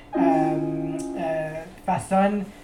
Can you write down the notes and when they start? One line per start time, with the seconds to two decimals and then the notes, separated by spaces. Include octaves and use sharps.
0.13 C#4 E4 F4 D#5 G5 G#5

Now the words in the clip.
euh, euh, façonnent